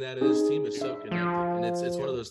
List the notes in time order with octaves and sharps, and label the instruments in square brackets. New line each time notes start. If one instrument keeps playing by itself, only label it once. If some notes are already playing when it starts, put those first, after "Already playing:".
[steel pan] C#4 D#4 G#4
D4 E5
[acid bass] F3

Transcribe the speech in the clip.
that. His team is so connected, and it's it's one of those